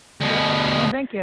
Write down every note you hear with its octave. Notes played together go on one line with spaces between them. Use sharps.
D2 B2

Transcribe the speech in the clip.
Yep. well, thank you.